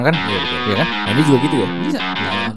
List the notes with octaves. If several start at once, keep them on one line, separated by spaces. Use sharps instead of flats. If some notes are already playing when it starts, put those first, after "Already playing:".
F#2
A#2
C#3
B2
A#2
G#2
F2
F#2
F#2
A#2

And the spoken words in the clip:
kan iya betul. ya kan Nah ini juga gitu ya. bisa, Nah,